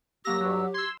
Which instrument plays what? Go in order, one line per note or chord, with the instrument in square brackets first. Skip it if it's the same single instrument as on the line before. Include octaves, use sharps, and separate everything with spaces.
[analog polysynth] F#3 A#3 A#6 [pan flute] G4 [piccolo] E6
[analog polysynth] F#3
[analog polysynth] C6 E6 [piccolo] G#6